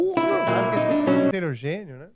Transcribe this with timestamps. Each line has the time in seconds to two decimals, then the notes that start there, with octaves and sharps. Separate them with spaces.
0.17 E4
0.47 A#2 F#3 A#3
0.76 D#4
0.91 D4
1.07 B2 F#3 C#4